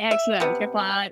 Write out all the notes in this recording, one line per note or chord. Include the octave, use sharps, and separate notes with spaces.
E5
C3 B3